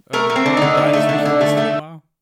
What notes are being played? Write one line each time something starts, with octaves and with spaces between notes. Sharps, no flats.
A3 A#4
A3
C4
D3
D3 D#4
A3
A3
D3
D3
A3
A3